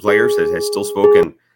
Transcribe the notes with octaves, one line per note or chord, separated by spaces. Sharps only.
G#4
G#4